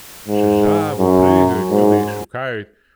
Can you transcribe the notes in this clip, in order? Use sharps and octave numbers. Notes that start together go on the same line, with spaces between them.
G#2
F#2
G#2